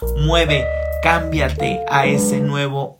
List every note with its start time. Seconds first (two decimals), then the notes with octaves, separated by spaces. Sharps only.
0.02 A#1 A#4
0.46 D2 D5 D#5 B6
1.32 D2 D3
1.58 A4 F5
2.03 F#3 G#3 D4 B4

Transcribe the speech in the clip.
mueve, cámbiate a ese nuevo